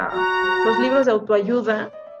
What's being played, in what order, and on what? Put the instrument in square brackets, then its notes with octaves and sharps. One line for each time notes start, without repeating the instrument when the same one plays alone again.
[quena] F#4 [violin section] A#5